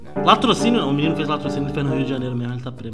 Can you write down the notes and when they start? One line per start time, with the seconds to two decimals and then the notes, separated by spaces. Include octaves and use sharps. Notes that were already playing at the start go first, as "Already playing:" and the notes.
0.16 D3 G3 D4 G#4 D5
0.59 D3 G3 D4 G#4 D5
1.01 D3 G3 D4 G#4 D5
1.44 D3 G3 D4 G#4 D5
1.87 D#3 A#3 F4 A#4 D#5